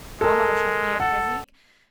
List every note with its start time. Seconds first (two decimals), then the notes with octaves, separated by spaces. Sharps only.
0.21 G#3 A4 A#4
1.00 A4 F#5